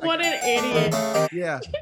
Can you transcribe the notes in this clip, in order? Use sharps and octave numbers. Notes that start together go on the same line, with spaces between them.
G5
F#5 G#5
A3 D4
E2 D#3
C#3 A3 C#4 A4
C3 D#3 G4